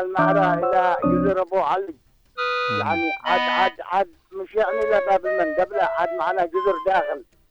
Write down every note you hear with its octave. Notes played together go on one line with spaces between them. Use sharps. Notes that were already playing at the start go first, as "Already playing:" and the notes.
E3 D4 E5 D6 F#6 G6
C5 C#5 F#5 E6
C2 F3 C4 D4 C#5 D#6
B4 D#6 F6
G5
B3 D#5 B5
C#5
D#5
E5
C6
D5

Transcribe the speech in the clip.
المهرة إلى جزر أبو علي. يعني عاد عاد عاد مش يعني لباب المندب لا عاد معنا جزر داخل.